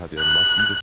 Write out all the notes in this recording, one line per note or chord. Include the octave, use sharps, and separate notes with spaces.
F#6